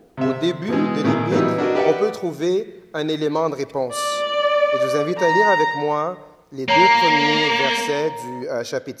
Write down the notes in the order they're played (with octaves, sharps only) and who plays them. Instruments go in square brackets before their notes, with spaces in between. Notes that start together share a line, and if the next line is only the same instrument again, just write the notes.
[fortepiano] C3 E5
B2 E3 G#3
A#2 D#3 A#3 E4 G#4 A#5
A#2 E3 F#3 G3 D#4 E4
D4 F#4 A#4 D#5
G4 B4 D5 E5 F#5
[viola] D5
A#5
[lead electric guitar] A#3 [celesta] C#5 A#5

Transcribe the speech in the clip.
au début de l'épître, on peut trouver un élément de réponse. Et je vous invite à lire avec moi les deux premiers versets du euh, chapitre